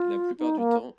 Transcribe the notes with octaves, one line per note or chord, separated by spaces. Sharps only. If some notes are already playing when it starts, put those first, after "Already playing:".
Already playing: F4
D#4
A#3